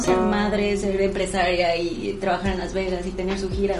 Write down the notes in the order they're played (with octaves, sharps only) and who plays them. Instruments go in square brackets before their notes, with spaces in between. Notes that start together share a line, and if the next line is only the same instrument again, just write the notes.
[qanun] F#3 D#5